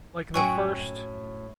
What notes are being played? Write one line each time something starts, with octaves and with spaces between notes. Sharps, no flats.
F#2 A2 F#4 G5 G#5 C#6